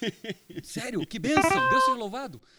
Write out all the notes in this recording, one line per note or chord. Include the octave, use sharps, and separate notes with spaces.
G4
E4
G4
C5